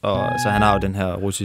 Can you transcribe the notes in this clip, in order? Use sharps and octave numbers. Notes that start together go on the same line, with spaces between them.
B2 G#5
B1 G3